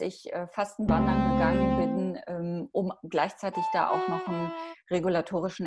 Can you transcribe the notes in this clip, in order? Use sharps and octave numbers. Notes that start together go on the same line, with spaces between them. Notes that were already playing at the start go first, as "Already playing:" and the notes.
C#2 A3 C4
A5
F#4
E4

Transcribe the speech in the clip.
ich äh, Fastenwandern gegangen bin, ähm, um gleichzeitig da auch noch einen regulatorischen